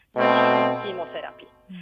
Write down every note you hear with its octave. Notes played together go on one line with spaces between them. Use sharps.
B2 A3 C4